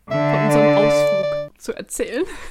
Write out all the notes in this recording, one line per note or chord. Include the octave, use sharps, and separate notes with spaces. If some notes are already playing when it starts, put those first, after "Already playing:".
D3 E5
D5
D5